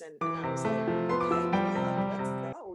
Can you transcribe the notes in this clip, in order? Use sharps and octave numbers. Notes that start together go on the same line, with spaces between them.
E3 D6
C3
A3
F3
B3 C6
D6
F3 E6
G3 G5
C3
G3
C3